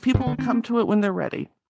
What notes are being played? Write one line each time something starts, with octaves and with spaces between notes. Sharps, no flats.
G2
B3
D3
B3
C4